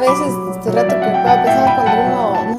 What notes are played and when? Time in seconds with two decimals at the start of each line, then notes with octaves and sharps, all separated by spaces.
0.07 F#3 B5 D6
0.27 F#3
0.47 F#3
0.68 F#3
0.77 D5
0.87 F#3 E5
1.02 F#3 F#5
1.14 G5
1.26 F#3 F#5 A5
1.47 A2 E5 G5
1.66 A2 G5 B5
1.86 F#3 F#5 A5
2.07 F#3
2.26 A2
2.35 A5